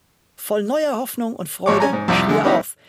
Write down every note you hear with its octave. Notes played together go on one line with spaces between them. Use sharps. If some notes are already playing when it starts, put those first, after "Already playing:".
G#1 C#5 D6
C#4 G#5 A#5
G#2
C2 F2 D5 E5
D3 G#3
G3 B3 C#4 D#4 E4